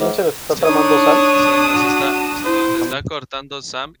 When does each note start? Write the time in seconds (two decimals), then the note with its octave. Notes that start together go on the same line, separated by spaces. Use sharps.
0.64 D4 D#4 C#5 D#6
1.04 A5
1.74 F#4
2.45 E4 C5